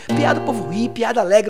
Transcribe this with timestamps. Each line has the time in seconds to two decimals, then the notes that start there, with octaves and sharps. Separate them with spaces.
0.09 A#2 G4